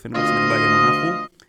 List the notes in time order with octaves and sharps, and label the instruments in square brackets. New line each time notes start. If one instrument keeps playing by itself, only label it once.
[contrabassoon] D2 [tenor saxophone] F4 [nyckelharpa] D#5